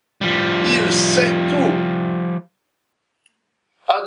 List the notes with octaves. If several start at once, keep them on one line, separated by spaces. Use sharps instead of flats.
F3 G3